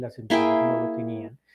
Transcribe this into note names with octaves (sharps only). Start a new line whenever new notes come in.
A#3 E4 G#4 G5